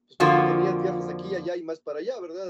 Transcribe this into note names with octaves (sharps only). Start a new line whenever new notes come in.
F2 D3 F3 A#3 F4 F#4